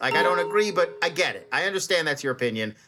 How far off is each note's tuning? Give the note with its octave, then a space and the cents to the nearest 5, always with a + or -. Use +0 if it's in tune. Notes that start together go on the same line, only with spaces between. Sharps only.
G#4 +0 A#5 -25 E6 +0